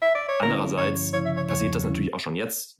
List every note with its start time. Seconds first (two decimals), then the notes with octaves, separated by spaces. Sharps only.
0.02 E5
0.15 D5
0.28 C#5
0.42 D3 A3 C#4 E4 A#4
0.77 G2 F3 C#4 C#5
1.13 C#3 F3 C#4 E4 C#5
1.25 E5
1.37 C#5
1.49 E2 C#3 F3 C#5
1.84 D3 F3 C#4 E4